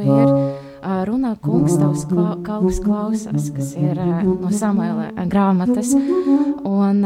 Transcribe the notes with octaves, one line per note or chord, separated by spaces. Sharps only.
C#3
D3
F3
D3
F3
D3
F#3
F3
F#3
G#3
A3
D3
C#3
D3
F3
G#3
F#3
G#3
A3
B3
C#4
F4
F#4
C#4
D4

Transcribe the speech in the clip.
ir uh, runā kungs, tavs klau, kalps klausās, kas ir uh, no Samuela grāmatas. Un